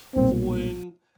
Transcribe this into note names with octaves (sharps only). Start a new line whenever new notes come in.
B1 A#2 G3 C4